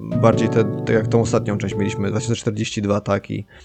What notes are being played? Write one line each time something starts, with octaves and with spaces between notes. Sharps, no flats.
A#2 C#3 G3 A#3 B3 D#5
E3 B3 D4 F#4 A4 C#5
A#2
A4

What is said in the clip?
bardziej te, te, jak tą ostatnią część mieliśmy, 2042, tak, i,